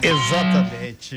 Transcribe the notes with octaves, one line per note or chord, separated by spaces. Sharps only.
F#3 C6